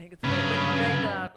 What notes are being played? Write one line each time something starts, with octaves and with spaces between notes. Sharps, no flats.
G2 C#3 F#3 C#4 B4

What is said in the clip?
think it's fair. When you read it out